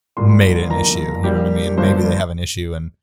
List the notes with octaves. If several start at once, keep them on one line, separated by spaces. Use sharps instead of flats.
C2 A#2 A#3 C6
G1 F2 D#3 A#3 A#5
A#1 A#2 G3 A#3 G4
G1 G2 F3 A#3 C5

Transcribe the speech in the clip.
made it an issue you know what i mean maybe they have an issue and